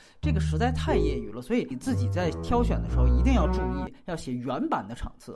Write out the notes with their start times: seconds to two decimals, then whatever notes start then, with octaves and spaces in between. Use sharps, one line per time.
0.23 D#2
0.88 A1 F#4 G#4
1.83 G2
2.19 E2
2.53 A1
2.86 B1
3.36 F#3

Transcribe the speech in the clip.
这个实在太业余了。所以你自己在挑选的时候一定要注意，要写原版的场次。